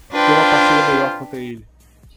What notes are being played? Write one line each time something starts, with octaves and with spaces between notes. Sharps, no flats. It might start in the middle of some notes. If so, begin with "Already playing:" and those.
D4 F4 B4 C5 G5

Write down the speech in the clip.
ter uma partida melhor contra ele?